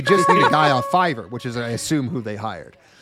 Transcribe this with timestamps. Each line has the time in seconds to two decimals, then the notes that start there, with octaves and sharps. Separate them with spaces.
0.07 C#5 C#6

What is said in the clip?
just need a guy off Fiverr, which is, I assume, who they hired.